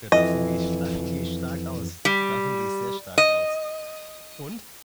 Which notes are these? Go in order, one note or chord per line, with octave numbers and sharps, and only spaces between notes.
F2 E3 D#5
G3
D#5